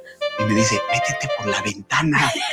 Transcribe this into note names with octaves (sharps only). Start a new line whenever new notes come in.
D5
C5
C5
D5
F5
D#5
D5
C5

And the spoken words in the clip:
Y me dice, métete por la ventana.